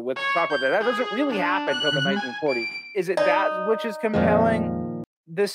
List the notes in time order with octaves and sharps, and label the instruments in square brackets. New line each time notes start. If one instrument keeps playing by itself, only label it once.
[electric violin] C#5
G6
G#4
D4
F#6
G#5
D7
[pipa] D#4 [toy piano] D5
[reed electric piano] F2 G#3 [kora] A#2 D#3 F3